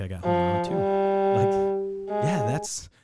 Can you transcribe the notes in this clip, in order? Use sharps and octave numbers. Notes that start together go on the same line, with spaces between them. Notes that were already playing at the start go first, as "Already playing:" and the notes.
F3
G3
G#3